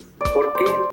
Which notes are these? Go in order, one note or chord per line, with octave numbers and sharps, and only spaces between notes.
D5
C5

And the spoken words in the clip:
¿Por qué?